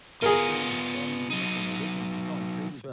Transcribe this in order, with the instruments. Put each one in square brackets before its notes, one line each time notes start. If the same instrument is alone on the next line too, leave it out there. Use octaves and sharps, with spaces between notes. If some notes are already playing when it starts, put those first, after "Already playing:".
[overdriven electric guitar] B3 F4 [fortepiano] G#4 A#4
[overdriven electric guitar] F#3 D#4